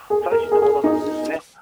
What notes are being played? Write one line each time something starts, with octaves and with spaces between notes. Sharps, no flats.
G#4
A#4
G#4
G#4
D#4